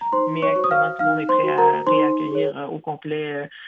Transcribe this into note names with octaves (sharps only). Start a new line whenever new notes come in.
A#5
D#4 C5 C6
C#5 C#6
F#4 C5 C#6
D#6
F5 F6
D#4 F5 F6
C5 C6
F#4 C5
A#4 A#5
D#4 C5 C6
G#4 C#5